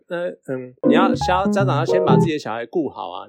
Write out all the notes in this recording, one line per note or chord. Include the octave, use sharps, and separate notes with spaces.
A#3 B3 D4 F4 B4 C5
D2 G#5
G#3
C3
F#4 A#4 C5 D#5
C3 E3 G#3 G4 G#4 A5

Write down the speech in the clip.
那嗯，你要先家长要先把自己的小孩顾好啊！